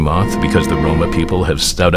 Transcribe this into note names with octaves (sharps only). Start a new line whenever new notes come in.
F#3 G#3 B3 E4 F4 A#4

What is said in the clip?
moth because the Roma people have stood